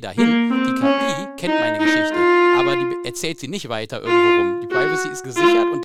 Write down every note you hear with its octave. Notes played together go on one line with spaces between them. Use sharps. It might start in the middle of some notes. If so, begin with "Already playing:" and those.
A#3
C4
C#4
D#4
D#4
F4
F4
F#4
F4